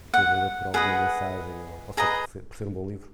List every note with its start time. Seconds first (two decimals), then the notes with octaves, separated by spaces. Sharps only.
0.14 F#5
0.74 G#4 B4 D#5 F#5
1.97 G#4 B4 D#5 A#5